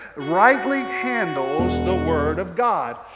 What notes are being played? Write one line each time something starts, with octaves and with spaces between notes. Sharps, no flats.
F#4
E1